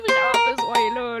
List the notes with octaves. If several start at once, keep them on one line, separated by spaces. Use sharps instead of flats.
C5
A#4
A#5
A#5